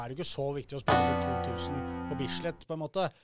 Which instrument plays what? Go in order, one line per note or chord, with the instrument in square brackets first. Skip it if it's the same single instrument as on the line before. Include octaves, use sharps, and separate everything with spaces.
[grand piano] F2 [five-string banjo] B3 D4 F#4